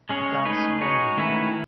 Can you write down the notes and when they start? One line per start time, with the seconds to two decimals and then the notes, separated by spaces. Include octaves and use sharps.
0.09 G#3 C#4 G#4 C#5
0.45 A3 D#4 G#4 B4
0.81 G#3 D#4 F#4 C#5
1.17 D#3 A3 C#4 E4 B4